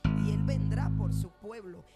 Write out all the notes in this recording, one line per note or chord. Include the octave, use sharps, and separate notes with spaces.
G#1